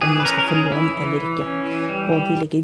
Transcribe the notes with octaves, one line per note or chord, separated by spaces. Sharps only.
E3 G#4
B4
C#4 A#4
A#4
C#4 G#4
E3 E4
E3
E3
C#4
E3
G3
G3